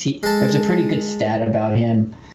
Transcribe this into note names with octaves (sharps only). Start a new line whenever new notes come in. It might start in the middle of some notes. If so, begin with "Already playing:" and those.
G#3 A4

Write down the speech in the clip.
He there's a pretty good stat about him